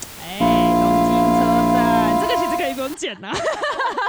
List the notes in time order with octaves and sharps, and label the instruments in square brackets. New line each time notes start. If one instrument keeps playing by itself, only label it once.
[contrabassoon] A#1 [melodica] E4 F4 [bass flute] F5